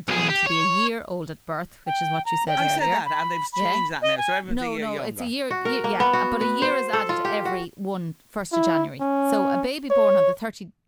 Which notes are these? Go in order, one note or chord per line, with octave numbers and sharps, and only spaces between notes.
B1 G#4
G4
C#5
G5
A#5
G5
A#5
B5
B5
D#5
G#5
F#4
A#4
A#3
B3
F#4
B4
C5
A4
F4
G4
F#4
E4
C#4
C#5